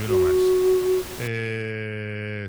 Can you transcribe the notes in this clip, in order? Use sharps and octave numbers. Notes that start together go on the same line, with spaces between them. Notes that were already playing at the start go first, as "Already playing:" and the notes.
F#4